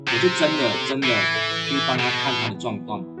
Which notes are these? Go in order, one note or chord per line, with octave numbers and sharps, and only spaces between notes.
C3
E3
B2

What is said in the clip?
我就真的真的去帮他看他的状况，